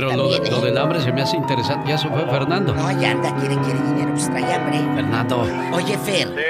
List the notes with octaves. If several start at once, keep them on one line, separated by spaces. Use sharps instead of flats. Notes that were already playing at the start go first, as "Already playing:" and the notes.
E3 C#5
C#3 C5
F1 C#5
D#2 D#5
E3 E5
C#3 A5
F1 A#5
D#2 G#5
C#2 G5
F3
C#2
C#3
C#2
F3
C#2
C#3
F1
D3
F1
F2
F1 F#5
D3
F1
F2
F3
C3
G1
F2
F3